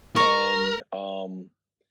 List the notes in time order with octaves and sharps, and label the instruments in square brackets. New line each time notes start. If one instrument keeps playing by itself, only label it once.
[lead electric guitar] A#4 [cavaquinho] C#6